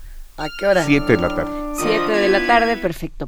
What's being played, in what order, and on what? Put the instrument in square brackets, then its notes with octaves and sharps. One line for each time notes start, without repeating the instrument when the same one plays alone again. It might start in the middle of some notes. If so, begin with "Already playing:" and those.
[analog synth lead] F6
[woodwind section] A2 F#3 [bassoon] D4
[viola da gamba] D#3 F3 [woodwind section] F4 [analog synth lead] D#6
[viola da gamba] B3 E4 B4 [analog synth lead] G#6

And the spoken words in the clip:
¿A qué hora? Siete de la tarde. Siete de la tarde, perfecto.